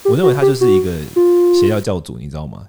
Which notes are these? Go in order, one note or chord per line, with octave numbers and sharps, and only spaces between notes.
G4
F#4
G4
F#4
F4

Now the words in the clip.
我认为他就是一个邪教教主，你知道吗？